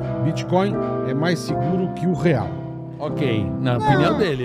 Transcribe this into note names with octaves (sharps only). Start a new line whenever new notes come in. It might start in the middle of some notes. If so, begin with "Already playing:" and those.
Already playing: C2 B2 B3 E4
B2 A3 E4 G4
D2 C3 G3 C4 F4
D2 C3 E3
C3 E3 G3 C4
F2 D3 A3 D4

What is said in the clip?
Bitcoin é mais seguro que o real. Ok, na opinião dele.